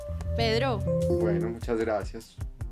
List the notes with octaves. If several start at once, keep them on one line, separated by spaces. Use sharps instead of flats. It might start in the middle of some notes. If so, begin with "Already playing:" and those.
Already playing: D5
E2
E2
C3
C3
F2
E3 C5
F2
F4
E3